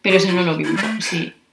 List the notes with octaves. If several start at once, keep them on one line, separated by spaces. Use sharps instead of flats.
G4
F4
E4
G3
A3